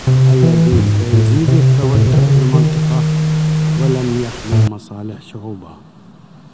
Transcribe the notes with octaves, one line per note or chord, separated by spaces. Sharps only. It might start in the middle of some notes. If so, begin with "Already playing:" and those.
C3
E3
F#2
G#2
A2
C3
C3
A2
C3
D#3
C#3
D#3
A2